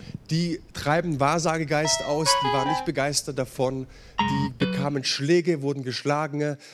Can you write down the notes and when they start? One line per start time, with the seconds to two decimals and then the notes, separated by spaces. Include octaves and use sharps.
1.85 E5 A#5
2.26 C#5 B5
2.44 G#4
2.66 C4 G5 G#5
4.19 C2 F#2 G#3 A#5
4.61 F#3 B4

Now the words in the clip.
Die treiben Wahrsagegeist aus, die waren nicht begeistert davon, die bekamen Schläge, wurden geschlagen,